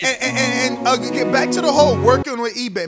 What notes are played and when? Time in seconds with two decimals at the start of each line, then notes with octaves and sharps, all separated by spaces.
0.22 B2 A#3 C#4
0.97 E3 B3 D#4 F#4
1.74 F#2 C#3 F#3 C#4 F#4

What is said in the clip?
And and, and, and uh, get back to the whole working with Ibeh.